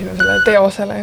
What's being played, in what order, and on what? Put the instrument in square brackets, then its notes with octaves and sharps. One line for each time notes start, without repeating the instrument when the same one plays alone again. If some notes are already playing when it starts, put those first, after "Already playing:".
[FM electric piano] F#6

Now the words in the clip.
sinu sellele teosele,